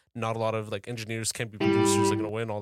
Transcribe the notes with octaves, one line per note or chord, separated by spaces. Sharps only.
G#2 G3 E4